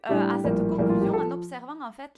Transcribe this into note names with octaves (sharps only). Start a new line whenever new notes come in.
A2 G3 D4 G4
A#1 A2 G3 A#3
A#1 A2 G3 A#3
F4
G4
F3 A4